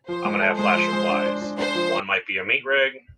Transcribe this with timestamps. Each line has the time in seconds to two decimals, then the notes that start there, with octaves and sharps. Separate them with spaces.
0.08 F3 C5
0.25 G#3
0.42 A4
0.59 G#3 C5
0.75 F3
0.93 G#3
1.09 D4
1.26 D4
1.41 D4
1.58 D4 C5
1.75 F3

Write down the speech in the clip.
I'm going to have flasher flies. One might be a meat rig,